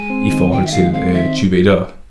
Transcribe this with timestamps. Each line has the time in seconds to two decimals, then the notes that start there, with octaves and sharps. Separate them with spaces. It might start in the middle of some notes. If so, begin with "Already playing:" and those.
Already playing: G#3 G#5
0.10 C4
0.31 D#3
0.51 D#3 G5
0.66 E5
0.72 G#3 F5
0.93 C4 F5
1.13 D#3 E5